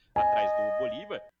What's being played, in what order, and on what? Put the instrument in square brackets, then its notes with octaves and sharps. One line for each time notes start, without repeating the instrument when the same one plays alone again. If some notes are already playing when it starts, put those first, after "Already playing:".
[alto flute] D#5 [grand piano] G#5